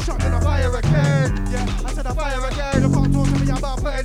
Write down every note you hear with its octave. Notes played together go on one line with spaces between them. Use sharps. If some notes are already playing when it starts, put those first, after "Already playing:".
E2
G#2 D3 E3 A#3
G2
F#1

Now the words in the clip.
shot, then I fire again. Yeah, I said I fire again. You can't talk to me about putting